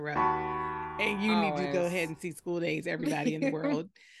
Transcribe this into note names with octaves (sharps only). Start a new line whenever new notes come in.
D#2 F#4 A5 B5 C#6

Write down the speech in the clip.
row, and you need to go ahead and see School Daze. Everybody in the world,